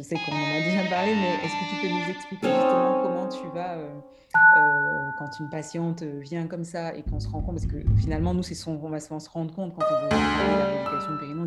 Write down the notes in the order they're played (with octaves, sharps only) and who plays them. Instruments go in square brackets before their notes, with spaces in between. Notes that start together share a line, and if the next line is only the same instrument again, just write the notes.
[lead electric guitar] G#4
D#4
G2
D4
[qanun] C4 C#4 D#4 A4
[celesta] A5 F#6
[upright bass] G#1
G2
C#2 C#3
G#2 C4
E2
D4
[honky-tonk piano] D#5
D2
G3
E6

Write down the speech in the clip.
sais qu'on en a déjà parlé, mais est-ce que tu peux nous expliquer justement comment tu vas, euh, euh, quand une patiente vient comme ça et qu'on se rend compte, parce que finalement, nous, c'est son, on va se rendre compte quand on veut retravailler la rééducation de périnée, on